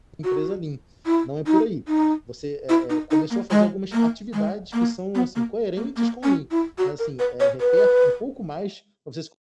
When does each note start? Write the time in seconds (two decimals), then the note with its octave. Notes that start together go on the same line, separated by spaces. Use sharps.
0.24 F#4
1.06 E4
1.47 D#4
1.88 D#4
2.69 E4
2.90 D#4
3.11 D#4
3.31 A#3
3.51 G#3
3.93 A#3
4.34 G#3
4.73 A#3
5.15 B3
5.36 A#3
5.77 A#3
5.97 A#3
6.24 C#4
6.51 E4
6.78 F#4
6.99 A#4
7.19 B4
7.40 C#5
7.60 B4